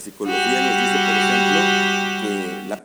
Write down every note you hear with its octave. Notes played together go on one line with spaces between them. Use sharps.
G3 F#4 G4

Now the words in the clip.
psicología nos dice, por ejemplo, que la